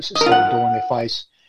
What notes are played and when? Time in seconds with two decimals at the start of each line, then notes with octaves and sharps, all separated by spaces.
0.15 D#5
0.21 A#4
0.26 F4
0.32 F#5